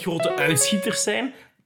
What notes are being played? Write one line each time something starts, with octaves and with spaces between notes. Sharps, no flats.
E5
F#4
B4
G#4
C#5